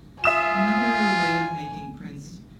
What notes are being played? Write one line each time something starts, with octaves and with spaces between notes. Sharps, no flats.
F4 E5 G#5 D#6 E7